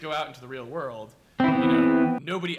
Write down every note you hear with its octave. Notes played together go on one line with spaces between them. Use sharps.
E3 B3 C4 E4